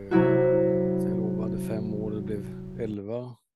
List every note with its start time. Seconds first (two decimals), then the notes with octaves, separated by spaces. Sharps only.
0.11 C3 F#3 E4 F#4